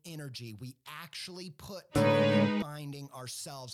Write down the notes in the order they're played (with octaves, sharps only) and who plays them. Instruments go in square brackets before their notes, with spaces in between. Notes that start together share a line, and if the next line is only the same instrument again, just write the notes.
[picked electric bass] A2 D3 [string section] G#3 D#4 B4 [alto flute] C#5